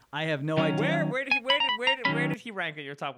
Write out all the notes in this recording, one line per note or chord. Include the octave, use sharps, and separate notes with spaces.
D#3 F#3 C#4
G#5
B5
A#5
B5
A#5
D#3 F#3 C#4 B5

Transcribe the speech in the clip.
I have no idea. Where where did he where did where did where did he rank in your top